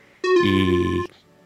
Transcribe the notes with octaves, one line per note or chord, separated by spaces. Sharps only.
F#4
F4